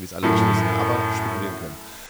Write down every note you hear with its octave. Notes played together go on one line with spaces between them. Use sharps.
F#2 A2 A3